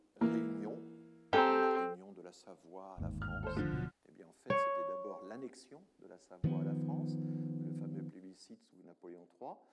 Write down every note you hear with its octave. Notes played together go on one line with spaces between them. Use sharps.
E3 A#3
C4 G4 A4 G#5 A#5
G1 D#2 G#2
F6
A4 C5
D3 F3
D1 B2 F#3
C#5
D#3 F3 A3 B3